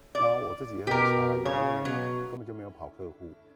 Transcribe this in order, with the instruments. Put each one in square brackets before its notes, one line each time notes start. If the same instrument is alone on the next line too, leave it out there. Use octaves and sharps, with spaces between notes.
[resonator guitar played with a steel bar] D5
[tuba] B2 [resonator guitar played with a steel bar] G4 A#4
[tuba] C#3 [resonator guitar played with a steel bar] C#5
[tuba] B2 [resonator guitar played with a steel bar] F#3